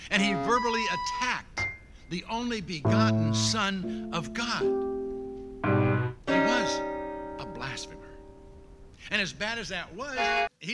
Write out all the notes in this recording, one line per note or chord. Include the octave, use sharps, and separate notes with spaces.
C#3
B5
C7
A2
A3 F4
C4 G4
G#2 B2 G3
G3 C#4 D#4
A#3 F#4 G#4 F5